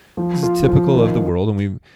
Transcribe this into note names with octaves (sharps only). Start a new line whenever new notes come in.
F3
F4
F3
D#3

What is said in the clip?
this is typical of the world, and we